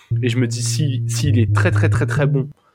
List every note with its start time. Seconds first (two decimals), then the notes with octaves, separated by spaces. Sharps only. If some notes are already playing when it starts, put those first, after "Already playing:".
0.11 A#2
1.26 G#2
1.48 G#2
1.71 G#2
1.94 A#2
2.17 D3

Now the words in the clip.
et je me dis si s'il est très très très très bon